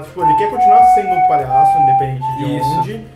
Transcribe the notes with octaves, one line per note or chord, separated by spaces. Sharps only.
A5
F#5
G5
A5